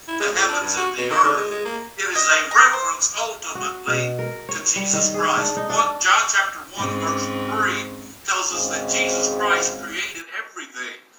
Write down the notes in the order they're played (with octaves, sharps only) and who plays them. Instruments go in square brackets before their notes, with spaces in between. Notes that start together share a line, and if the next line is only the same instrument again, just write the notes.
[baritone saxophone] E4
G#3
F2
D4
G2
F#4
B2
D#3
D3
G#3
G#3
A#3
[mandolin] D#5
A#5
C5
[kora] F#4
B2
A#4
C#5
G3
D#3
G#4
D4
D#4
D4
[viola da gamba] G#2 C4 C#4
[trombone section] G#1 G#2 C#3 C4